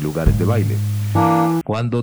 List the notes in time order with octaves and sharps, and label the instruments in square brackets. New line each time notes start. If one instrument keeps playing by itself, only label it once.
[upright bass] G#2
[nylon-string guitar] E3 [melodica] A#3 D4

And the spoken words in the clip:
lugares de baile. Cuando